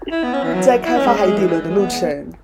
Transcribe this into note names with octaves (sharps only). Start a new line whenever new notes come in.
E4
B3
C#4
E3
F#3
E4
C#4
G#3
G#3
G#3
E3
E3
G#3
B3
B3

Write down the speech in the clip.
在开发海底轮的路程，